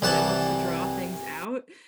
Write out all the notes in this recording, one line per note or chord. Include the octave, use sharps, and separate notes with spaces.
C2 E3 F#5 A5